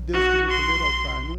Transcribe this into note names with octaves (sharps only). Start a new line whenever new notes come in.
F#4
C6